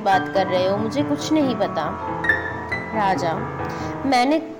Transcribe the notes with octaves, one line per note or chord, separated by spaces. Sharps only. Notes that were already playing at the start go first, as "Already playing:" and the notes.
D3 G6
G#1
F#2
D3
D3
G#1
F#3
F#3
F1
E3
A#6
F1 A6
F1
F2 B6
E3
C#3
F1
E2
D#3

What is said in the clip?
बात कर रहे हो? मुझे कुछ नहीं पता। राजा, मैंने